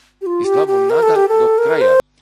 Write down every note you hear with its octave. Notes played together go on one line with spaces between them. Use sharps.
G4
F4
G4
G4
A#4
A4
G4
A4
A#4
C5